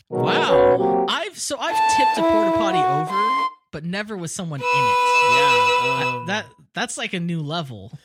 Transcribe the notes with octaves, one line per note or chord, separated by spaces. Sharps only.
B2 D#3 F#3 G#3 A#4
C#4 F#4 B4 C#5
F#3 A#3 C4 F#4 G4
A5
E4
F#4
C6
B4 E6